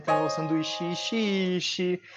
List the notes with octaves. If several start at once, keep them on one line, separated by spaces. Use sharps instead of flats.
C5 C#5 D#5 G#5 D#6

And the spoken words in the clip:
Tem o sanduíche xixi,